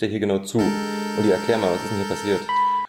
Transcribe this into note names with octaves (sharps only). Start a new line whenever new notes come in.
G#3 D4 G4 A4 A#4 G6
B5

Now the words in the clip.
ja hier genau zu. Und ich erklär mal, was ist denn hier passiert?